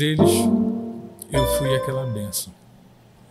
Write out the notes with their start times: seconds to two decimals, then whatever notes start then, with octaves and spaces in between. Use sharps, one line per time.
0.18 G2 G3 A3 A#3 F4
1.34 A#1 B4 D5 A6
1.65 C5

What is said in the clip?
eles, eu fui aquela benção.